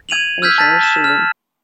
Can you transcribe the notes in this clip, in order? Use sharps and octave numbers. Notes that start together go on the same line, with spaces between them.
G#6 D#7 F7 F#7
E6 F6 G6 G#6 B6
A5 A6 B6
E7
F6